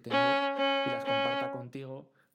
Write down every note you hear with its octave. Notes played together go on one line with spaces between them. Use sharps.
C#4
C#4
C#4